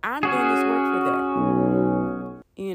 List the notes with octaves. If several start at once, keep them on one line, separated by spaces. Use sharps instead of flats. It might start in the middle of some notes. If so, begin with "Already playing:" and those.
C#4 F#4 G#4
B1